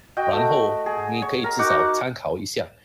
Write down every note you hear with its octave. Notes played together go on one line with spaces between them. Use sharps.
F#4 D#5 G5
A3
G#4
C#5
A#4 A#5
D#4 F#4 F#5 D6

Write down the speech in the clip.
然后你可以至少参考一下。